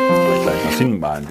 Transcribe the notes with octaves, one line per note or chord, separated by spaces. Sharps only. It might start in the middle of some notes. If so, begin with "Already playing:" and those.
Already playing: C4 C5
F3
G4
D#4 A#4
A#3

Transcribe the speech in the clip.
Vielleicht gleich was hinmalen.